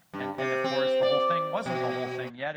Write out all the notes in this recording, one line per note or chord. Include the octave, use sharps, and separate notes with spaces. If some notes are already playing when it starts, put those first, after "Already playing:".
G2
C3
C4
D5
B2